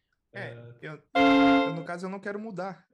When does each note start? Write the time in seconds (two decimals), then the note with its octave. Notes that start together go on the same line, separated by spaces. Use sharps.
1.15 C#4 A4 C5 F5